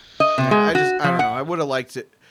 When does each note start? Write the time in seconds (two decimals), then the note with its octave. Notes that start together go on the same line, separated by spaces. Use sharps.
0.20 D#5
0.38 C3
0.51 G#3
0.75 F#4
1.04 F3
1.19 F#5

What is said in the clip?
Yeah, I just I don't know. I would have liked it.